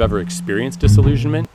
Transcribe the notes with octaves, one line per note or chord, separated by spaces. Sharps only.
F3
G#2
A#2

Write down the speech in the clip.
ever experienced disillusionment,